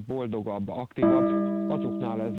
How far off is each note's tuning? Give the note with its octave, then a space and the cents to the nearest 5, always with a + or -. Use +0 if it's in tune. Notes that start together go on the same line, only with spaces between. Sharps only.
G3 +30 E4 +0 D5 +40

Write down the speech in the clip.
boldogabb, aktívabb, azoknál ez